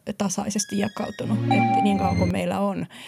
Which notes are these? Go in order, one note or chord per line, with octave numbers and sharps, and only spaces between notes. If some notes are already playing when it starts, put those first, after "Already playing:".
G#6
A#6
A#2 C#4
G5
F2 G#2 C7